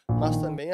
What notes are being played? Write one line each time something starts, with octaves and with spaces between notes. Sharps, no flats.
A#1
D#3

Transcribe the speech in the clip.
mas também